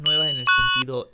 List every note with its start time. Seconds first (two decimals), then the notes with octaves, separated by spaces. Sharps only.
0.06 F#7
0.47 C#6 F#6